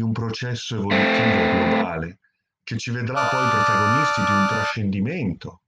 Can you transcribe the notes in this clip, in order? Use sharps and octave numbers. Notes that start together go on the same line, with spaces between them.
A3 C4
D5 A5 D6 D#6 F6 F#6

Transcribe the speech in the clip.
un processo evolutivo globale che ci vedrà poi protagonisti di un trascendimento